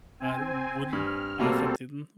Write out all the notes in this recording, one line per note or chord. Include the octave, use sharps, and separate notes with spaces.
C4 G#5
G2 F6
B2 G3 A#3 C4 A4